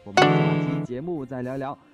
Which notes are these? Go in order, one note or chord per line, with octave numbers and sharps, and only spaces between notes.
D3 E3 G#3 D4 F#4